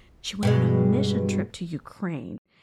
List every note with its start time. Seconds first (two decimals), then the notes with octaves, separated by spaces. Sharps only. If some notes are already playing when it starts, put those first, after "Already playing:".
0.43 G2 B2 G#3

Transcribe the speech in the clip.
She went on a mission trip to Ukraine.